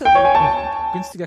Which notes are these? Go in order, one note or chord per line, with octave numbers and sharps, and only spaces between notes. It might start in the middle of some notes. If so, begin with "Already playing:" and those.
G5
C#5
G#5
A5